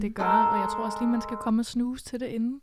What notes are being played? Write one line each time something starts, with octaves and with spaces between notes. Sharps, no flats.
G#3 A4 A#4